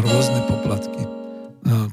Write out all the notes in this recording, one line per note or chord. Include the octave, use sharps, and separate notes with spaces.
G#3 A#3 C#4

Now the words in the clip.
rôzne poplatky. No,